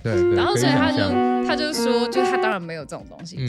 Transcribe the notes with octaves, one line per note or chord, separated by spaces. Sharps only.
F4
C4 D4
B3 F#4
A#3
F#4 G4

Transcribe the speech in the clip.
对。对，然后所以他就他就说，就是他当然没有这种东西，嗯。